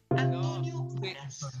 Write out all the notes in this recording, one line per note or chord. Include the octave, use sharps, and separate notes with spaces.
C3 F4